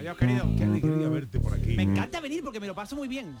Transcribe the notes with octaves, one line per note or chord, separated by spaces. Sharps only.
B2
A1
G#2
D#3
D1
G2